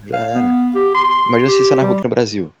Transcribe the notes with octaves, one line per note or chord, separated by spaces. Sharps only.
F5
B3
G4
C6
G4
G3